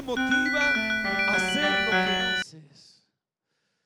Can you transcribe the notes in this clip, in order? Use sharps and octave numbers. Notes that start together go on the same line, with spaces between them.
C4 F#6
F#6
B6
D7
A3 F#6
F#6
G3 B6
D7
F#3 F#6
F#7
G3 A6
D7
F#3 F#6
F#7
A6